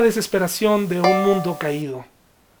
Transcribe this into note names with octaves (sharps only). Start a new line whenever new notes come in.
D5 F#5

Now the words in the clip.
desesperación de un mundo caído.